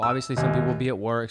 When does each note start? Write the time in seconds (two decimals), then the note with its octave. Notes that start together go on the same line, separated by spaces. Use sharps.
0.03 E6
0.37 G#1 D#2